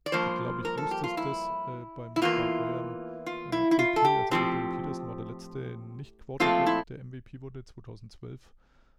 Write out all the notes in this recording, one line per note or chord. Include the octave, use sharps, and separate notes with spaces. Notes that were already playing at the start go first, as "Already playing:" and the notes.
D5
G2 F3 A#3 C5
A#4
A4
G4
F4
E4
E4
E2 E3 A#3 F4
F4
E4
E4
F4
A4
G4
A2 F3 C4 G4
A#2 F3 A3 C4 F4
E4